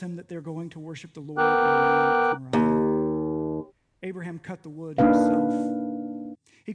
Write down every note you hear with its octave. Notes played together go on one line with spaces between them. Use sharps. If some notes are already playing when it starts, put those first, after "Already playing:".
B3 A#4 G5 D6 F#6
D#2
A#3 D4 D#4 B4 F5